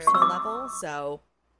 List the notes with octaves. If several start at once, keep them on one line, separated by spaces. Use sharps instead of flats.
C#6
E6
D6